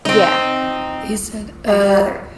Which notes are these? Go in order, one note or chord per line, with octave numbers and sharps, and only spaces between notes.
C4 D#4